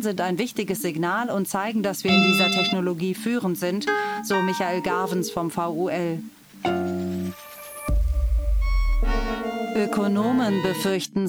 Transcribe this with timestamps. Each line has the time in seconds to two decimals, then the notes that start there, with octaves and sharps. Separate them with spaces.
2.08 G3 F5 E6
3.87 G#4 D#6 G6 G#6
4.31 A#5 D6 G6
4.89 G#4 A#4
6.65 F#2 D#3 F4 F#5
8.62 C#6
9.02 A3 A#3 C#4 F#4 A#4
9.43 F5
10.15 A#2 F3
10.46 D#3 B4 A#5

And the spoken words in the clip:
sind ein wichtiges Signal und zeigen, dass wir in dieser Technologie führend sind, so Michael Garvens vom VUL. Ökonomen befürchten